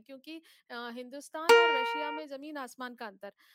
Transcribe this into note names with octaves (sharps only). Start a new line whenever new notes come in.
A#4